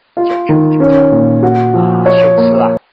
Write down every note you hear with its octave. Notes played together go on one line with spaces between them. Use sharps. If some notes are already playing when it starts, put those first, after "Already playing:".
F4
D#3
C#4
A#2
F#4
F3
C#5
A#3